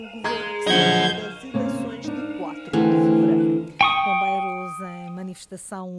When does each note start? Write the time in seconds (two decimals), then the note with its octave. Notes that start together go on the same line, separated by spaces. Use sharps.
0.24 G#3 A#5 G#6
0.67 D3 F3 F#3 D#5 F#5 G6 G#6
1.54 C#3 A#3 C4
2.04 D4 D#4
2.73 D3 E3 A3 C4 G#4
3.81 G5 C#6 D#6